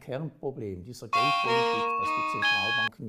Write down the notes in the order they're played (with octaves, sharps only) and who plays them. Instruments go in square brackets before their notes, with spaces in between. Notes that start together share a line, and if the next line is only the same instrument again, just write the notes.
[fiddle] F5 G5 [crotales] C#6 E7
[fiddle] A#3 A#4
D#4
[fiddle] G#5 [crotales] G#6 G7